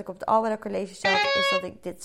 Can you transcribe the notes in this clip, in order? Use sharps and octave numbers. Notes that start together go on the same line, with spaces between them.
G4
G#4
C#5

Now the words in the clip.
ik op het Alberta College zat, is dat ik dit